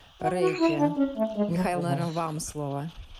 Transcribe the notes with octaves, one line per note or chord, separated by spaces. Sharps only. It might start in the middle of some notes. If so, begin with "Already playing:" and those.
F#4
F#4
E4
D4
C#4
A3
G#3
F#3
D3
C#3